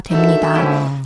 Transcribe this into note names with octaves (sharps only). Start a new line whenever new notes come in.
G2 D4 D#4 F#4 A4 A#4 E5
A#2 G#3 C#4 E4 C5 G5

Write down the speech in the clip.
됩니다. 아.